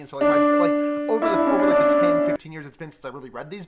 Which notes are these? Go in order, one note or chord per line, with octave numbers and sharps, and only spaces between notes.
D4
E4
D4
C#4
D4
D4